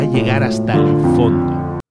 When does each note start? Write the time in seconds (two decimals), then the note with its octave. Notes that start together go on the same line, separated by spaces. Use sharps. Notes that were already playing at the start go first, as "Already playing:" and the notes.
Already playing: B2 G#3 F4
0.14 A2
0.44 A2
0.73 D3 F4
1.04 F2